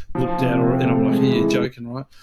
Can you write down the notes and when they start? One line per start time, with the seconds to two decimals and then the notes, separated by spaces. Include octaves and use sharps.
0.15 F3
0.38 C3
0.61 C4
0.84 A3
1.08 G#3
1.30 E3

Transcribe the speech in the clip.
looked at." Or and I'm like, "Are you joking, right?